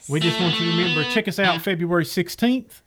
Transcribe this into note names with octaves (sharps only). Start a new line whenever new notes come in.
A3
B3
A3
B3
E3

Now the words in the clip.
We just want you to remember check us out February 16th